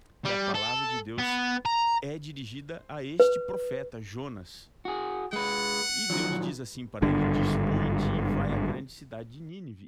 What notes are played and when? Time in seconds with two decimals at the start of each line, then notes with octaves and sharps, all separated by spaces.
0.25 G3
0.54 A4
1.18 B3
1.66 A#5
3.20 B4
4.85 F#4 G#4
5.33 G#3 B4 F#5
6.10 D#3 F3 F#3
7.02 G#1 G2 D3